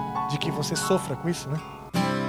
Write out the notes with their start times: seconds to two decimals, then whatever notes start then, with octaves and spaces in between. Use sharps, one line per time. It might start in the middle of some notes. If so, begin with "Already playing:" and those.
Already playing: C#2 C#3 F#3 A3 F#5 G#5 B5
0.15 A5 C#6
0.42 C#2 C#3 F#3 A3
0.76 F#6
0.82 C#6 E6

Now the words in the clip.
de que você sofra com isso, né?